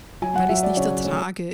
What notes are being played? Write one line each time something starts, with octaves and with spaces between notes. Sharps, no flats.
F#3 G#5
F#5
F#3 E5
D5
C#3 C#5
A3 C#5